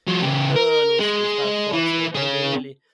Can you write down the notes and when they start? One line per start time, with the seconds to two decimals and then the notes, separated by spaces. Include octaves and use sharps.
0.08 F3 F#4
0.23 C#3 G4
0.56 A#4
1.00 G#3
1.72 E3
2.15 C#4 G#4